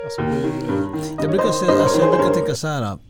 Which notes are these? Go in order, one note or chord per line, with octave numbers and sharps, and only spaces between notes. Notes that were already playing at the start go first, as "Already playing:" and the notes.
Already playing: A#4 C#5
D#2
D#3
G2
D#3
G2 D#5
C#5
C5 D#5
D#3
G2 C5 D#5
C5
A#4 C#5
D#3
G#4 C5
C5
G2 A#4 C#5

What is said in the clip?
Alltså hur... Eh, jag brukar, säga, alltså jag brukar tänka så här.